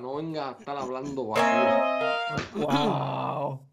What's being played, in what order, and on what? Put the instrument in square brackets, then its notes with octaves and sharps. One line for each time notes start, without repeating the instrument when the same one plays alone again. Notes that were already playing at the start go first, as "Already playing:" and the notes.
[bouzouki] A#3 C#4 C#5 [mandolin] C4 E5 G#5 [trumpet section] D#5
[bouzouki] A#4 [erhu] F5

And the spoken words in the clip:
No vengas a estar hablando basura. Pues- ¡Wow!